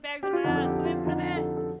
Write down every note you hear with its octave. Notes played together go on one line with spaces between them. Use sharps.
G4
F4
F2 D3 D#4
A4
G4
F4
F2 D3 D#4
A4
A4